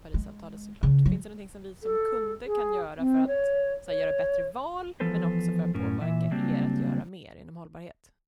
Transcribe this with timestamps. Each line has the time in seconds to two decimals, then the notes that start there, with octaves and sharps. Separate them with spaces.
0.14 G#3
0.83 C#3
1.06 F#3
1.83 A4
2.45 G#4
2.99 C4
3.27 C#5
3.87 C#5
5.00 E3 F3 B3 A4 B4 C5
5.74 F#2 A2 C#4 A#4
6.01 A#2 E3 E5
6.31 C#3 F#3 G3 A#3 C4 D4